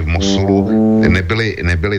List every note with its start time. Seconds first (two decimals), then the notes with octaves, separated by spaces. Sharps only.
0.18 G2
0.65 A2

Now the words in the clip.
v Mosulu, nebyli, nebyli